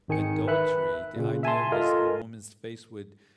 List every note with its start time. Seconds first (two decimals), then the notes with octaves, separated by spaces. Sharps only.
0.08 G#1 D#3 G#5 C#7
0.48 B4 E5 B5 F#6
1.16 A#2 C#3
1.43 E5 G#5 A5 C6
1.72 F4 A4 A#4 D#5 G#5